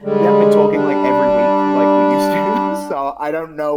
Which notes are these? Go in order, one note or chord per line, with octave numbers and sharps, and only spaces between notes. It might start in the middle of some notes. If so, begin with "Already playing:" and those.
D3 G3 G#3
G3 D4